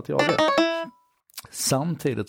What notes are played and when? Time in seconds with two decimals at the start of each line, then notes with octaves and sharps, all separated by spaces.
0.19 D4
0.29 A4
0.38 D#4
0.48 C#5
0.58 E4